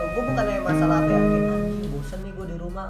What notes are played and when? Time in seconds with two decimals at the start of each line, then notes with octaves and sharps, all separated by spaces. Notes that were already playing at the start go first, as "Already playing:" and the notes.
Already playing: D#5
0.28 C3
0.69 D#3 D#5
1.10 G#3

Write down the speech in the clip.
Gue bukannya masalah apa ya kayak anjing bosen nih gue di rumah.